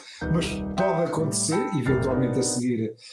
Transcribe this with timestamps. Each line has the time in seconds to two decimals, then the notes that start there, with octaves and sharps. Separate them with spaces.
0.21 D#1 C2 G3 D#4 B4 G6
0.77 E5 G5 C6 D#6 G6 C#7
1.17 A2 G3
1.52 G5 A5 B5 E6 G6 C#7
1.86 F#1 A2 C3 F6 A6 C7
2.10 B3 C4 D4 D#4 F#4 A#4